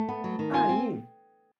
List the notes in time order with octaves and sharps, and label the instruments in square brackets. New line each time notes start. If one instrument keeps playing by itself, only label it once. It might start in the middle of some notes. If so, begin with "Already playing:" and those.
Already playing: [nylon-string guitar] A3 [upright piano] A5
[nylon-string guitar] B3
F#3
D#3
[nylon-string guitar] F4 [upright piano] G#5
[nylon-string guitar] C4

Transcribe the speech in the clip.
Aí